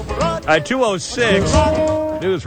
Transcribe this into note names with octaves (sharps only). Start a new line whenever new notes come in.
G3
D#3
D#4
D#4
D#4